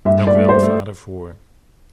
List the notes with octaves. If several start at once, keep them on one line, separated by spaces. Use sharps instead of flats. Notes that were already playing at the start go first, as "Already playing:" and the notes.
G2 E5
D5
A3
C5
A3